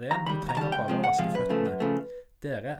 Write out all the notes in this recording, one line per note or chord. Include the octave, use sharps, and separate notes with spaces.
D#2 A#5
D#3 G3 B5
D#2
A#5
D#3 G3 A5
C#2 G5
C3 F3 G#3
C#2 F#5
C3 F3 G#3 F5
F#2 B4
C#3 F3 A3
F#2
C#3 F3 A3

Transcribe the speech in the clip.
ren og trenger bare å vaske føttene. Dere